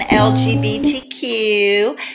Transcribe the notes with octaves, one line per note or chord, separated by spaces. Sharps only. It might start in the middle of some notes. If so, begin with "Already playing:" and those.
B3
A#2 C4
C#4
D4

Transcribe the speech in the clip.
LGBTQ,